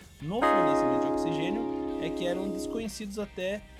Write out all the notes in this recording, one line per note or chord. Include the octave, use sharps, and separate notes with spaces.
C#4 D#4 F4 G#4 D#5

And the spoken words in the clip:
no fornecimento de oxigênio é que eram desconhecidos até